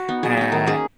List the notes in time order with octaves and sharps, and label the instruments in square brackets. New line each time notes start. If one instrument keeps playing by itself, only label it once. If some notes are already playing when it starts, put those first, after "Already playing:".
Already playing: [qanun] F#4
B3 D#4
F#3 G#4
B3 D#4
D#3 A#4
A#3 C#4 G#4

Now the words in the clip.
uh,